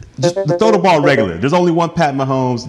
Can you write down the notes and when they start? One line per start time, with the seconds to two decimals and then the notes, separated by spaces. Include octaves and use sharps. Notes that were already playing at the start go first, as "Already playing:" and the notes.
0.23 F3
0.36 G3
0.50 F3
0.64 F3
1.03 F3
1.17 C#3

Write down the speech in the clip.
just throw the ball regular. There's only one Pat Mahomes.